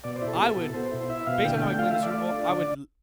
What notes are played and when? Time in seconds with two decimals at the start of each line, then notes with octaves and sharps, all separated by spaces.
0.04 B2 D5
0.16 C5
0.22 E4
0.27 A4
0.35 G4
0.40 B2 A4
0.56 B2
0.74 B2 C5
0.91 E4
1.09 E4 E5
1.27 B2 F5
1.44 D3 G5
1.62 A3 G5
1.79 F4 F5
1.91 E5
1.97 A3
2.03 D5
2.14 F4
2.31 D4
2.49 D3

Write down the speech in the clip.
I would, based on how he played in the Super Bowl, I would